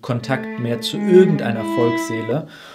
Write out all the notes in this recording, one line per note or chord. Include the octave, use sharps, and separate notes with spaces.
A3
G#3
E4